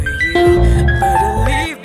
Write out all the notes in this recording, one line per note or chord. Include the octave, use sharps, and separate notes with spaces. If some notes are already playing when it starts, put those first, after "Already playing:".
G6
B6
F4
A#1
C#2
G#6
G5
A5
G1
A#6